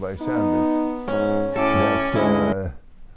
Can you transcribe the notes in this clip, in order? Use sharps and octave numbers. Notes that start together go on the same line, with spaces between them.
B3 D#4
G#2 C#4
A2 C#4 A4 A5 D6
D2 G#3 E4 D#5